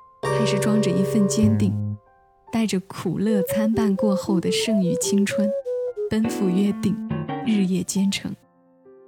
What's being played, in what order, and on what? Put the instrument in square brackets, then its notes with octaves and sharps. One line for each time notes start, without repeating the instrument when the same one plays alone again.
[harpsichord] C#2 A#5 D6 [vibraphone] G4 G#4 D5
[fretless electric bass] G#2
[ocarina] B4
C#5
G4
C5
E4
A4
E5
B4
G4
C#5
B4
G#4
[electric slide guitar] A3 B3 D4 E4 F#4 B4
A3
F#2 D#3 A3 F4 C#5
D3 C#4 A#4 G5
F#3 G#3 B3 E4